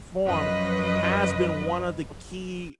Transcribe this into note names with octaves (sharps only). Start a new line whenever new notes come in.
F#2 F3 B4 D#5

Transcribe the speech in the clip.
form has been one of the key